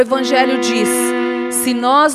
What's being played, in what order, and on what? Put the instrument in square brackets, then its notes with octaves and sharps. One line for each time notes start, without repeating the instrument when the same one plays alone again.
[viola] B3 F4